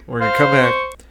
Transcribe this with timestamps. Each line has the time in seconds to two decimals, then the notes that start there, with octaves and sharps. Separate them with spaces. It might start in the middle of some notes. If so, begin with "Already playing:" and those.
0.21 C5 F5
0.63 C#6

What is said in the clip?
We're going to come back,